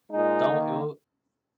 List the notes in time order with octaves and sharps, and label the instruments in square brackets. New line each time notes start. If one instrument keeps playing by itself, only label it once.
[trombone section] A#2 G#3 D#4
D#3 A#3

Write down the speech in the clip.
Então eu